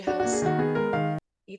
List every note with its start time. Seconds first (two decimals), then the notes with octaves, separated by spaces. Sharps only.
0.07 D4 F#4
0.20 A#3 F#4
0.33 G#4
0.42 D#3 F#4
0.58 B3 G#4
0.75 G#3 A#4
0.93 D#3 F5